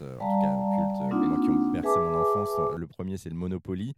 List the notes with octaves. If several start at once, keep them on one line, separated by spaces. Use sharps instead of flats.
G3 D5 F5 A5 A#5
A#3 C4 D4 D#4 F4 F#5
G#4 B4 E5 G#5 A5 D6